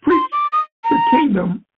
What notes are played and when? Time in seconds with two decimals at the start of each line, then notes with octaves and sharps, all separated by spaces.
0.11 C6
0.32 D6
0.53 D#6
0.84 A#5